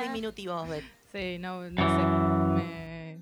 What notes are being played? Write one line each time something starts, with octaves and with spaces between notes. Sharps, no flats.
F#2 E3